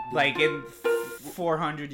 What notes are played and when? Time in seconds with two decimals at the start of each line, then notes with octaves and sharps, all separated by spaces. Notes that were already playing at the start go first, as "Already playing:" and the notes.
Already playing: A5
0.35 F4 A#4
0.84 F4 A#4 A#5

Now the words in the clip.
the- Like in 400